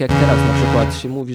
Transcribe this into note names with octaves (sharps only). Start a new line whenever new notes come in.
E2 C#3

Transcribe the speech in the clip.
jak teraz na przykład się mówi,